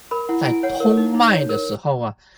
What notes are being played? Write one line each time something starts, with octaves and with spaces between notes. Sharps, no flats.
A#4 B5
E4 F#5
E4 G#5
C#5 F#5
A#4
D#4
D#4
C#5
A#4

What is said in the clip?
在通脉的时候啊，